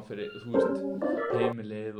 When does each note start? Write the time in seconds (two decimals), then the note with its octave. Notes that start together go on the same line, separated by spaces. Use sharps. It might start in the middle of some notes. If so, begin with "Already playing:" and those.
0.22 F6
0.54 G3 C4 C#4 A4 A#4 C5
0.67 G3 C#4
1.02 C4 D4 D#4 F4 D5
1.17 A#4 D5 E5
1.30 F#4 G4 A4 C5 D5